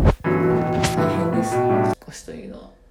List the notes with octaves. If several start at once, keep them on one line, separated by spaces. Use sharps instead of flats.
G1 G2 D3 E3 F#3 C#4
B2
A2
B2
G2 D3 A3 E4 B4
A2
B2
A2 G3 D4 G4